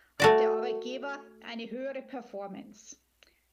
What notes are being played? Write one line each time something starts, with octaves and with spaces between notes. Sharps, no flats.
A3 F#4 D5